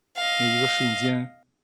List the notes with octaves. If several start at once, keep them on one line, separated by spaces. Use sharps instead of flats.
D#5 F5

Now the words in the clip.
那一个瞬间